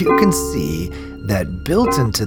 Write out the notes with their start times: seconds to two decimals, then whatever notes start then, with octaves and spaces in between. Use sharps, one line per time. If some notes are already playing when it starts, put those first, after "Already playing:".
0.06 C#4 F#4 A4
1.84 C#4 F#4 A#4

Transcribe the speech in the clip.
you can see that built into